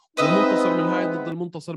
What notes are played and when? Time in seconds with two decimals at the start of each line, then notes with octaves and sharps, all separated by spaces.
0.17 G#3 B3 C4 D#4 B4 D#5 E5